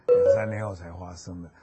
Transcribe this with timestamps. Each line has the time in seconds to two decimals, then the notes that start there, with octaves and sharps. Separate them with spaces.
0.09 B4
0.26 C#5